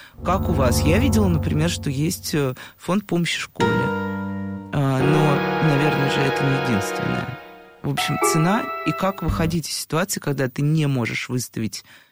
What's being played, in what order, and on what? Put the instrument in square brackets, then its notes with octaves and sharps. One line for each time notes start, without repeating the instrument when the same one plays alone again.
[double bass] F#1 D2
[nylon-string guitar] G2 [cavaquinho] A#4
[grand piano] D1 [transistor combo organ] F#3 D#4 F4 [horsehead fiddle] A#4 B4 [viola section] G#5
[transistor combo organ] E5 [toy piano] F#5 G5
[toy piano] G4 G#4 G#5
[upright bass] G2